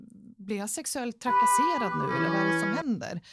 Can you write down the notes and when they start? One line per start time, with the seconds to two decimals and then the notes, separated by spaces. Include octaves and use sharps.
1.26 G4 B4 B5
2.09 E3 C#4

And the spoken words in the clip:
Blir jag sexuellt trakasserad nu? Eller vad är det som händer?